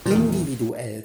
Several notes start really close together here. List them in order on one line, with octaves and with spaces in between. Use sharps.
A#2 D#3 E2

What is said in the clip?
individuell